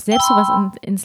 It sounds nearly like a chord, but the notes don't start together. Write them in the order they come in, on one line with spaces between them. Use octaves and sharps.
G5 E6 B5 C6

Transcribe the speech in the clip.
selbst sowas in, ins